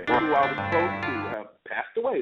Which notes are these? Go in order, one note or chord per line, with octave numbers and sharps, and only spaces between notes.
D4
D3 C4
A3
D4
G2
E4
G2
D3 F4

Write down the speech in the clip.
people who I was close to have passed away.